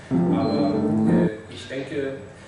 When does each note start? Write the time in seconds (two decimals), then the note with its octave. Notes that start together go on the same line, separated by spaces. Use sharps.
0.11 C3 F3
0.26 G2
0.42 D#3 A3
0.58 G2
0.73 D#3 A3
0.89 A2
1.05 F3 A#3 D#4